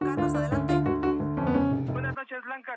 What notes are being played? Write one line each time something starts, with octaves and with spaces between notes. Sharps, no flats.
D3 F#4
D2 F4
D3 D4
D2 C#4
D3 F4
D2 F#4
D3 F#4
D2
F2 C#4
B3
C#3 C#4
F1
F1